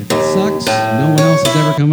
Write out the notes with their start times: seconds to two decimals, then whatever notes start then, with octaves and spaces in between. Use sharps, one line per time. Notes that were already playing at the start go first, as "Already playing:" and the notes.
0.10 D#2
0.67 A2
1.18 C#5
1.45 E4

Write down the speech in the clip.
if it sucks, no one else has ever come